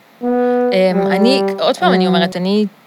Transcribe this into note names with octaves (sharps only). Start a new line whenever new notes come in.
B3
G3
F#3